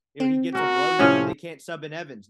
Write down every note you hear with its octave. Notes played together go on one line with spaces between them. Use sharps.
C4
C#4 F#4 A#4
A2 C3 F3 C#4